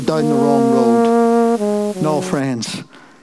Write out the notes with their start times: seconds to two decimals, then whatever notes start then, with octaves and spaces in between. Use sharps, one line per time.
0.13 A#3
1.59 G#3
1.95 F#3